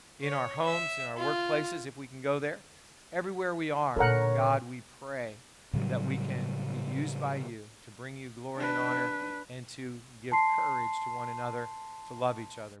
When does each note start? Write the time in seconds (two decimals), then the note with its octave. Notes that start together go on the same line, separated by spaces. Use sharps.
0.23 C#5
0.65 E5
1.18 F4
3.96 A#2 D3 A4 A#4 C#5 F#5
5.73 A2 C#3 F#3 G3
8.57 D4 B4
10.32 A5 C6 C7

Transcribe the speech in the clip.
in our homes, in our workplaces, if we can go there. Everywhere we are, God, we pray that we can be used by you to bring you glory and honor and to give courage to one another to love each other.